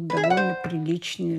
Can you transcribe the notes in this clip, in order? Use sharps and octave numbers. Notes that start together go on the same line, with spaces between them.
B4
G#4
E5
F#5
C5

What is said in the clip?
довольно приличный